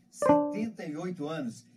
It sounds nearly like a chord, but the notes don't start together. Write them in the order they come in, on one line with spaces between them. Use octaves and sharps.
D5 C5 D4